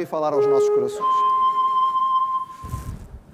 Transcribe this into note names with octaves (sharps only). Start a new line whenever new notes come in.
G#4
C6